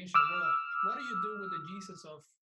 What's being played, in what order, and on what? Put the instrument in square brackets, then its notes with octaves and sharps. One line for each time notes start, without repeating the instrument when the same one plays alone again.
[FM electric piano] D6 E6 F6